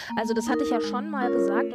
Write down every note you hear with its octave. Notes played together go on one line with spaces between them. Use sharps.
A#3
D#4 A#4
G#3
C#4 F4 A#4 C#5